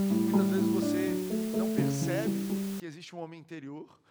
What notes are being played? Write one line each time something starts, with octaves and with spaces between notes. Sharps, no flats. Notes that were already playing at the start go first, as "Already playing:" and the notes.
Already playing: G3
A2
G3
A2
D4
F#3
A3
A3
C#3
E3
G3
G3